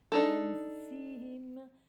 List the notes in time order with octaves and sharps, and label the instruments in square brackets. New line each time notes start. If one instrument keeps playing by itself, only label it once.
[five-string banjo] D4 D#4 A4